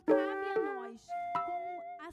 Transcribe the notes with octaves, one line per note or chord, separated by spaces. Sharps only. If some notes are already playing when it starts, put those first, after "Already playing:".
D#4 G4 A4 C#5
A4
F5
B5 E6